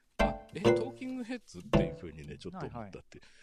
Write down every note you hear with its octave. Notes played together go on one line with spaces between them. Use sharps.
A3 C4 D4 C5 F5 G5
A#2 A#3 C4 B4 C6
D3 E3 C4 C#4